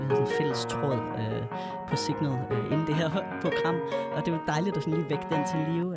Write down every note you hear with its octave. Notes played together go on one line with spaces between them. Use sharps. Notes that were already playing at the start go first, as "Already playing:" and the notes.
Already playing: G#2
F#3 G#4
F#4 A#4
A#2
A#2
D#4
F#3
G#4
F#3
F#3
G#2 A#4
G#2
F#4
G#3
D#4
F#2
F#3
F#2
C#5
A#3 A#4
C#3
A#3 C#5
A#3
D#4
A#3
G#4
G#4
F#3
F#3
C#4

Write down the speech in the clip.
vi har sådan en fælles tråd øh, på Signal øh, inden det her program. Og det er jo dejligt at sådan lige vække den til live,